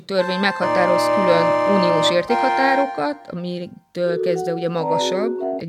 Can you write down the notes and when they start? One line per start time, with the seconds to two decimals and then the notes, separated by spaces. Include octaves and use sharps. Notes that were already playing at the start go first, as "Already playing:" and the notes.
0.18 C5 A5
0.61 A#2 D#4 D5 C6
2.29 F4 A#4 G5 C6
4.05 F#4 A4 A#4
4.36 F#5
4.78 C4 B4 D5 A5 A#5
4.98 C4 F#4 G#4
5.38 C#4 A#4 E5 F#5